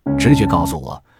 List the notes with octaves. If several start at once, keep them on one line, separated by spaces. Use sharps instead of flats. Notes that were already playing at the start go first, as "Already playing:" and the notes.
C#2 C#3 G#3 C#4
A5
A5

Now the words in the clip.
直觉告诉我，